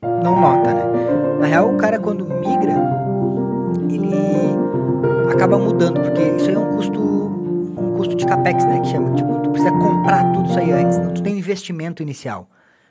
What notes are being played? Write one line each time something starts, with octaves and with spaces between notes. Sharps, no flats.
A#2 F5
F3
A#5
A#2 G5
A#2 D5
A#3
F5
A#2
A#3 D5
D3 C5
D3 C5
D3 D5
G2
C5
G2
G2
F3
F3
F3 C5
G2 G5
D3 G5
C3 F5
C3
G3
C3
A#3
A#3
F2
D3
G3
G3 D5
D3
C5
A#3
A#3
C3
C3
C3 A#4
F3 A#4
C3 C5
A#3
F3
A#3
D3 D5
D3
C5
F3
D3 D5
A#3
G2
D3
G2
D3
F3
F3
F3
A#2
F3
A#2
C3 G5
C3
F3 G5
A#3
C3
C3
D3 F5
A#3
D3
D3 A#5
F2
A#5
F2
C3 G5
F3
F2
A#3 F5
F3 F5
D5
F2
F2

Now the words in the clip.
não nota, né? Na real, o cara quando migra, ele acaba mudando, porque isso aí é um custo um custo de capex, né, que chama. Tipo, tu precisa comprar tudo isso aí antes, não tu tem investimento inicial.